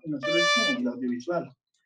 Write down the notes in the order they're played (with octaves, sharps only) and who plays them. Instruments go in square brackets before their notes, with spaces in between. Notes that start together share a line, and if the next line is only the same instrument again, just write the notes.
[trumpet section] D5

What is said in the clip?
Y no solo el cine, el audiovisual.